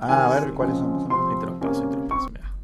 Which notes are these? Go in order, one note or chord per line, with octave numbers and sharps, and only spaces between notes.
D#3 G3 C4 G#5
C#3 F3 G#3 C4
C3 F3 C4 C6
C3 G3 A#3 C#4
C4 C#6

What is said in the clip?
Ah, a ver cuáles son, más o menos. Ahí te los paso, ahí te los paso, mira.